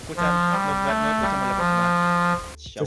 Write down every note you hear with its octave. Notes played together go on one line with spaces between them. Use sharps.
F3
G3
A3
G3
F3